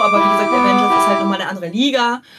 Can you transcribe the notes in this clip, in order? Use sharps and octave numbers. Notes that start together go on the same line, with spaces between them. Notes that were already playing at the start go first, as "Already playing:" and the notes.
Already playing: D6
E4 G4
B3
E4 G4